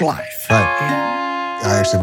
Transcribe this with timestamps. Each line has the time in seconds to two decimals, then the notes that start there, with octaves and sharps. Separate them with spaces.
0.19 D#5
0.50 F4 A4 C#5 G#5 D6
0.89 C#4 D5 A#5
1.65 E4 F#4 E5